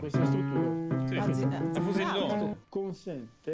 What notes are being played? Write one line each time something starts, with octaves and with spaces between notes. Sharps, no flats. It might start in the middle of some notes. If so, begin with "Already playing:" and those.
C3
C#3
E3
C3
C3
C#3
E3
F3
G3
G#3